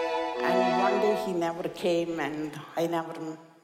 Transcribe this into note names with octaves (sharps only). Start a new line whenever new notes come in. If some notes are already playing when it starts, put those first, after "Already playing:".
Already playing: E4 B4 F#5 A5
B3 F#4 B4 E5 A5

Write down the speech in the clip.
And one day he never came, and I never